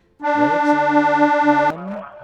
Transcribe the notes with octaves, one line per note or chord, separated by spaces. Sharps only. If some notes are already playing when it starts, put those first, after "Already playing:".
D4